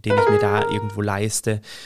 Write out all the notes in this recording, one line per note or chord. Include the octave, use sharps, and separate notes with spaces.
B4
A#4
G#4
A#4